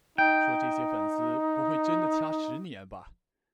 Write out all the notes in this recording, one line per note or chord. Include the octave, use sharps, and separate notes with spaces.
D#4 G5